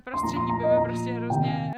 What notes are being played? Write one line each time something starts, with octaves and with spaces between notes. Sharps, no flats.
C6
A#2 F3 A#5
C6
A#5
D#5
A#2 F3 A#5
C3 D#3 G5
G#5